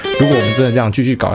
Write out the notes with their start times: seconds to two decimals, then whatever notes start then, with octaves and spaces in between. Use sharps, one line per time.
0.05 G4
0.14 C5
0.23 D#5
0.31 F#4
0.40 C#5